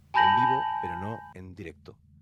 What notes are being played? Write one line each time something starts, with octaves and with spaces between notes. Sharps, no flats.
G#5 A5 B5 G6 A#6 F#7